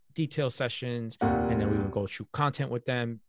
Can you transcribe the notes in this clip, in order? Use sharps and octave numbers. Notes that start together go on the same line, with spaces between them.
F1 D#2 A#2 F5 F#5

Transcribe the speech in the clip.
detail sessions and then we would go shoot content with them.